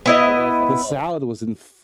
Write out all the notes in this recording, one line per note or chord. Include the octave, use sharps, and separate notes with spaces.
B3 E4 D#5